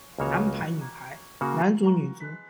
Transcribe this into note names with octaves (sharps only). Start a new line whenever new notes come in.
C#2 C#3 A#3 F#4 C#5
C#3 A#3 F#4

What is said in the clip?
男排、女排、男足、女足、